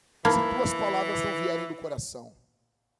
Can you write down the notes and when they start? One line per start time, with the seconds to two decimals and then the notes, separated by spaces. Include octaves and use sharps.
0.25 E3 A#3 A5 B5 G#6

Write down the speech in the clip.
se tuas palavras não vierem do coração.